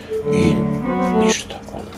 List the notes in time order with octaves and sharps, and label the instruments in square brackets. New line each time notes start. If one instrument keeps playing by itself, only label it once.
[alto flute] A4
[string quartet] D3 F#3 A3 [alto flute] A4
[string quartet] F#3 B3 F#4 [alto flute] C4
[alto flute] C4
A3